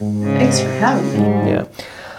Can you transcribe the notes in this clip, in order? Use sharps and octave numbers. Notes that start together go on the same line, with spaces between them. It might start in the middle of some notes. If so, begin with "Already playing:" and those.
Already playing: G#2
C#3
C3
C#3
G#2 G3